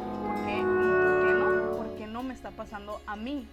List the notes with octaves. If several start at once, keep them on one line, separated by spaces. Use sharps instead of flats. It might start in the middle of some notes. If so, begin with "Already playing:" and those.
Already playing: G#1 G#2 F3 G#3 B3
G#4
F#4
D2 D3 F#3 A3